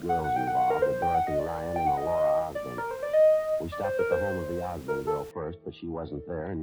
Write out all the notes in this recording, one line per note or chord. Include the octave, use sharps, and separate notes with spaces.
F#5
F#5
G5
F#5
A#4
C5
G5
F#5
D#5
D5
G5
F#5
D#5
D5
A#4
C5
D5
D#5
D5
C5
A#4
C5
A#4
A4